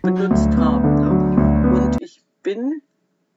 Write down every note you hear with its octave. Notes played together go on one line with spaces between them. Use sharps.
F#3
D2
B3
D3
F#3
D2
B3